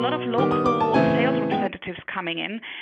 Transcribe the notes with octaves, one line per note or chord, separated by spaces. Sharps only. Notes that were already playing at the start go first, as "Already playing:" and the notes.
Already playing: B2 F#3 B3 C6
D#3 G3 B3 D6
D#6
D6
A5
C#3 E3 A3 C4 G#5
G#3 B3 G5